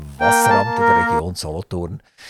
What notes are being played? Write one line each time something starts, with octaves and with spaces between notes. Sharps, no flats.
A#3 G5
G5
A5
A#3
A#4